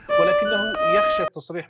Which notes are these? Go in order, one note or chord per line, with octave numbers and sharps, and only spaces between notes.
D5
F#6
D#5